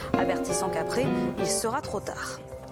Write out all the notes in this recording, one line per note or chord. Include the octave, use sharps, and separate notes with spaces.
C4 C#4 D#4 F4 A#4 C#5
F3 F#4 G#4 D5
D#3 F#3 G#3 B3 F4 F#4
A3 G4 D5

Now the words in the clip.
avertissant qu'après, il sera trop tard.